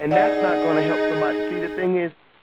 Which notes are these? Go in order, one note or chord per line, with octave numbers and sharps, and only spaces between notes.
D#4 G#4 D5 F#5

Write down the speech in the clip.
and that's not going to help somebody. See, the thing is,